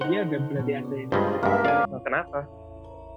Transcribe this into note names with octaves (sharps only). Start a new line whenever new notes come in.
D#4 C5 F#5
B2
G2 G3 G#3 C4 F4 G#4 C5 D#5
C#2 G2 A#3 E5
C#4 D4 A4 D5 F5 G#5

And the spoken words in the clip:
Dia ada berarti Anda ini. Nah, kenapa?